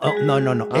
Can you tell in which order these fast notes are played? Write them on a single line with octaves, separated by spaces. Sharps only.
G#4 G#3 G3 F#4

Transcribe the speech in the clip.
No, no, no, no, Ah.